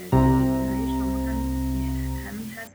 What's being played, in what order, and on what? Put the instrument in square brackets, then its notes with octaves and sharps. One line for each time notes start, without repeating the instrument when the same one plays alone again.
[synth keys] C2 C3 A#5